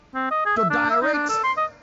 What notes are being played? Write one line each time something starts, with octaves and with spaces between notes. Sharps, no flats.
C4
D#5
G#4
E5
D4
E5
D#4
D4
A4
C6
D#5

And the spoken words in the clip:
to direct